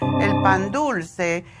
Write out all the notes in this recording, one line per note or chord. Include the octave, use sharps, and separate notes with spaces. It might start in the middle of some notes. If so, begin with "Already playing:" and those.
G2 C3 C4 D4 D#5 A5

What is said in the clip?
el pan dulce,